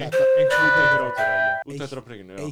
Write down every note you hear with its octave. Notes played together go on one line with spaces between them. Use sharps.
C5
B4 D5
E5 G5